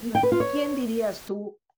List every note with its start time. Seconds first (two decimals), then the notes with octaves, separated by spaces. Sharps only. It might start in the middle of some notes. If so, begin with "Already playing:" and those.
0.15 G5
0.23 B4
0.32 F4
0.40 C#5